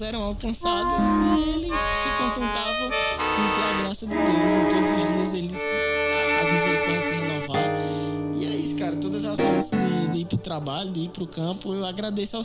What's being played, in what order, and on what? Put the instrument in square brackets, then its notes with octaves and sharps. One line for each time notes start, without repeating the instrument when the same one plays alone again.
[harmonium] F4
[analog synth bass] G#3 [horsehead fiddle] D#4
[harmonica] G#3 C#5 D#5
G#3
D#5
A4 D5 D#5
D#3 B3 A4
[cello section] F#3 D#4 E4 G#4
[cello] D4 A4
[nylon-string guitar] D#3 D4 G#4 F5
D#3 C4 C#4 F4 A#4
D3 A3 B3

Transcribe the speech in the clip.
eram alcançadas e ele se contentava em ter a graça de Deus. Em todos os dias ele se, as misericórdias se renovar. E é isso, cara. Todas as manhãs de, de ir pro trabalho, de ir pro campo, eu agradeço ao